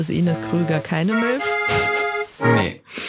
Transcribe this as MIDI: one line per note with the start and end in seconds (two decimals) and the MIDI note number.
0.23 0.80 45
1.11 1.32 70
1.11 1.32 76
1.11 1.32 85
1.11 1.32 89
1.39 2.21 68
1.39 2.21 77
2.41 2.60 51
2.41 2.60 56
2.41 2.60 61
2.41 2.60 70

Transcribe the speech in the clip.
ist Ines Krüger keine Milf. Nee.